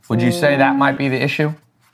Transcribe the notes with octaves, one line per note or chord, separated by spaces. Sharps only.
F3
C#4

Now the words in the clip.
Would you say that might be the issue?